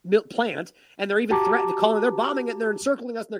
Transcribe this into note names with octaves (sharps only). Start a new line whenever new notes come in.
F#4 G4 A5 A#5 D6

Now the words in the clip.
plant and they're even threatened, calling, they're bombing it and they're encircling us and they're